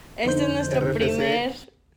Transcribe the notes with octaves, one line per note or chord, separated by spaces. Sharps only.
F2 D3 D#4 C5 G6